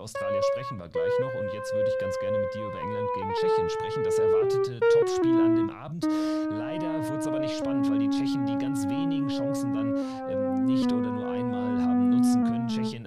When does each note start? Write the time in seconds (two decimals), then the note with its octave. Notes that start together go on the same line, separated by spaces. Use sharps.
0.15 C#5
0.42 C#5
0.95 B4
1.22 C5
2.82 B4
3.22 A4
3.30 A#4
3.37 A4
4.42 G4
4.82 A#4
5.02 F#4
5.22 E4
6.02 D#4
7.62 C#4
10.02 C4
10.82 B3
12.42 A#3
12.69 A3